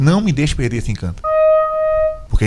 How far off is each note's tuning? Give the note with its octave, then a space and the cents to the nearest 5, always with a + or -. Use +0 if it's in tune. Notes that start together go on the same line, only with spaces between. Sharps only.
D#5 +10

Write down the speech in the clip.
Não me deixe perder esse encanto. Porque